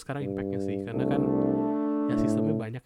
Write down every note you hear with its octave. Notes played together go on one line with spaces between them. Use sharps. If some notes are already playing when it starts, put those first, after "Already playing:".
G2
C2 A3 D4
A2